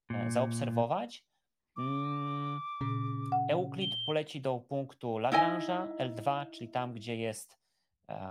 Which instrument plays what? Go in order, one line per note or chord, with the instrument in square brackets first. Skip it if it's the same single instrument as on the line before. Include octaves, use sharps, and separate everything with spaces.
[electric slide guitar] A#2
[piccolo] D6
[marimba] A#2 [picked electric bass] C#3
[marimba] F#5
[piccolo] G7
[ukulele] D#4 E4 D#5 G#5